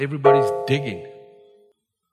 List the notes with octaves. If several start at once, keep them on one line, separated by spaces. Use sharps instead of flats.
G#4 A#4 C5 E5 F5 A5